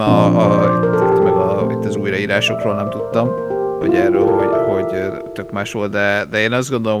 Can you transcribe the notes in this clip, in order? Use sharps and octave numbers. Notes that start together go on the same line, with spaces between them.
A#2 F3 C4 D4
D4
C5
D5
C5
A#4
A4
G4
G4
A4
A#2 A3 C4 C5
D5
E5
D5
D5
C5
A#4
E3 A#3 C5
C5
A#4
G4
E4
F4
F4
G4
A4
A#4
D5
E5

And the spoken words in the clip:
a, a, itt, itt, meg a, itt az újraírásokról nem tudtam, hogy erről, hogy, hogy tök más volt, de, de én azt gondolom,